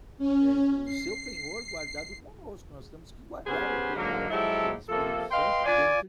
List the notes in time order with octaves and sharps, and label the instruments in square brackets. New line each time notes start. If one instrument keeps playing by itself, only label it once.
[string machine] C#4
C7
[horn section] B3 C#4 G4 G#4 B4 C5
G#2 D3 F#3 G#3 A#3
F3 F#3 G#3 E4 G4 A4
C3 F3 A#3 A4
B4 D#5 F5 G5 C6
F4 D5 G#5